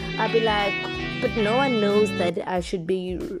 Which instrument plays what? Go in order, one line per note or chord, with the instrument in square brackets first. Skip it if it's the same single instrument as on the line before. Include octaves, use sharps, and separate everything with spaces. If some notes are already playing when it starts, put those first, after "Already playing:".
Already playing: [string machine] E3 A3 C#4 F#4 C#5 [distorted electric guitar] G4
[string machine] C#3 E3 B3 E4 [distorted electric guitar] F#4
[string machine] E2 C#3 G3 [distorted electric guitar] G4
[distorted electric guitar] A4
[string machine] A2 G3 C#4 F#4 C#5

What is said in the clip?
I'd be like, but no one knows that I should be